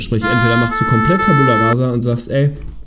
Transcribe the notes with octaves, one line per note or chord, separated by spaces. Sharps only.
F4
A4
A4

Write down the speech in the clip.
Sprich, entweder machst du komplett Tabula Rasa und sagst, ey,